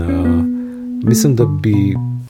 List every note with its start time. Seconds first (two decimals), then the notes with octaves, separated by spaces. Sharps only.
0.09 C#4
0.25 B3
1.07 A3
1.41 D3
1.74 B2
1.96 B2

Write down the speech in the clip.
uh, mislim, da bi,